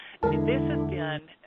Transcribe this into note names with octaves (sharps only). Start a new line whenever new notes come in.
E2 D3 G#3 E4 A#4 A5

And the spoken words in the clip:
This has been